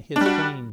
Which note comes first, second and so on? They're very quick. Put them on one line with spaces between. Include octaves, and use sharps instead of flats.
D4 G3 F#4